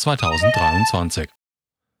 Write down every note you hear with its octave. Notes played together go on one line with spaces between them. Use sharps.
D#6
A#5
D#5
A5